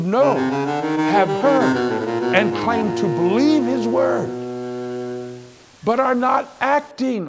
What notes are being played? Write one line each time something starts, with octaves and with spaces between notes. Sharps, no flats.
C#3
C3
C#3
D3
D#3
D#3
G3
G3
D#3
C3
B2
A2
A2
A#2
B2
A#2
G#2
F#2
A#2
B2